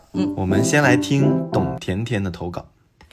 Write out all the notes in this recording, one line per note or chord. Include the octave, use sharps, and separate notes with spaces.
G2
E3 G3 C4 E4
G2
E3 G3 C4 E4
C2